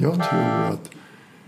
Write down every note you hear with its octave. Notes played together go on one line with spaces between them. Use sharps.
G4 A4 D5 E5 F5 G5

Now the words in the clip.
Jag tror att